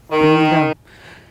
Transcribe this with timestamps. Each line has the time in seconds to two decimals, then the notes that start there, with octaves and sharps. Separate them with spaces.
0.10 D#3